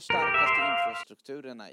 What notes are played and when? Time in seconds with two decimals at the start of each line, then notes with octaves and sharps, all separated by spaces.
0.10 A#4
0.22 G4
0.34 E5
0.46 C6
0.58 F5